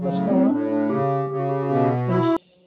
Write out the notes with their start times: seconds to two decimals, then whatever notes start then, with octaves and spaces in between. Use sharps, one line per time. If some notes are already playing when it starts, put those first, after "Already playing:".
Already playing: C#3
0.10 A2 F#3
0.31 C4
0.50 A2 D4
0.70 D4
0.90 C#3 G4
1.29 C#3 G4
1.39 F#4
1.49 G4
1.63 F#4
1.69 B2 G4
1.90 F#4
2.09 E4 F#4